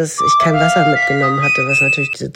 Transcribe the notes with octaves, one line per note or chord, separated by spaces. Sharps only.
D6
E5
F5
B6
D#6
D#7
E7
E7